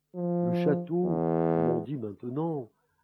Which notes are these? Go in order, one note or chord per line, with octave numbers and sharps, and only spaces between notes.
F3
E2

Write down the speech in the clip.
le château, comme on dit maintenant,